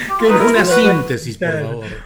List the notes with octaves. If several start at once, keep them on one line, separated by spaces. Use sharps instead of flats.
G4
F4
D#4 B4
E4 A#4
F4
F#4 B4
F#4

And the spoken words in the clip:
que no Una síntesis, por favor.